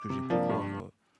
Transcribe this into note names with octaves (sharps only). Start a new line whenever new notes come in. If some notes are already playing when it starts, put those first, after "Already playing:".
Already playing: D6
C3
F3 A#3 D4
G2